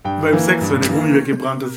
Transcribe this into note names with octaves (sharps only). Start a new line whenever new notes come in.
G2 G5
E3 A#3
G2
E3 A#3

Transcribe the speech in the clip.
Beim Sex, wenn der Gummi weggebrannt ist.